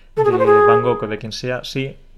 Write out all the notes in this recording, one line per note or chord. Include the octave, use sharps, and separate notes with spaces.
A4
G#4
F#4
C5
G#4